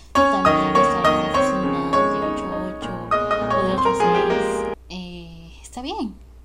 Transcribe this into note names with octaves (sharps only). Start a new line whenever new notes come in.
C#4 C#5 C#6
D#3 D#5 D#6
A#3 C#5 C#6
D#3 D#5 D#6
C4 C#5 C#6
C#3
G#3 C#5 C#6
D#4
D#4
A#2
G#3 D#5 D#6
D#5 D#6
A#2
C#5 C#6
C4
C6
A#4 A#5
F3 G#4 G#5
G4 G5
G#3 A#3 A#4